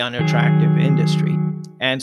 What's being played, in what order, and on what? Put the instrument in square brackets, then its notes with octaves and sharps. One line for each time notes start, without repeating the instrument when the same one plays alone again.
[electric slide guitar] D#3 F#3 G#4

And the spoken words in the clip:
unattractive industry. And